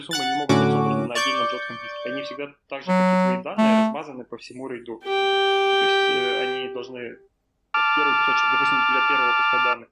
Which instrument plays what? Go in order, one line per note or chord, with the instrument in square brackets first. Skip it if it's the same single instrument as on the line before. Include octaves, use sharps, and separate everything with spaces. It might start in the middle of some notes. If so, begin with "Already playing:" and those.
[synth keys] F#5 F#6 A6
A2 D3 C#4 F#4 D6
D5 C#6 D6 G6
[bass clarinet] F#3
A3
[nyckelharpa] G4 G5
[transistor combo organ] A5 D6 F6